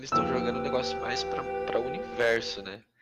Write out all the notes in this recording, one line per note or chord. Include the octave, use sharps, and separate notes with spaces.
D#2 F3 G4 B4 E6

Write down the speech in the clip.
eles estão jogando um negócio mais pra, pra universo, né?